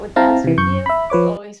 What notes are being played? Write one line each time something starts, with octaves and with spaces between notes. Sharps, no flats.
C4 E4 F5 G5 A5 A#5
C3 E3
F#2 C#6 G6
E5 B5
F3 B4 C#5 D6